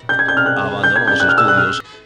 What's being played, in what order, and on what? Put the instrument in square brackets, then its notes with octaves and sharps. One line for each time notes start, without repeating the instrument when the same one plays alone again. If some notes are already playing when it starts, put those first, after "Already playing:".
[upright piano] G6
G#6
G6
F6
F#6
G6
G#6
G6
F#6
F6
E6
F#6
F6